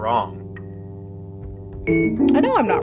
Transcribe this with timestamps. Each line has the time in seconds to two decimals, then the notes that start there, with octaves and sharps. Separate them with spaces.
1.87 G#1 E3 E4 G#4 A4 C#7
2.03 A3 D#4
2.19 A#3 B3 C#4 D4 E4 F#4
2.46 A5
2.67 F4 G#4 A#4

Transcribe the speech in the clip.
wrong. I know I'm not